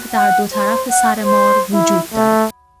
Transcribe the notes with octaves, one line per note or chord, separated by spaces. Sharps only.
F#5
C5
F#5
C5
E4
A3